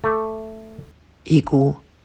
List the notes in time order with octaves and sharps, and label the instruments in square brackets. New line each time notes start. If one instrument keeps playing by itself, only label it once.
[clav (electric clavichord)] A3 [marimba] A4 D6 E6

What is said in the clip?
Ego,